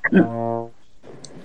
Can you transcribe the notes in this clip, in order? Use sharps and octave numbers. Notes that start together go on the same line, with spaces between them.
A#2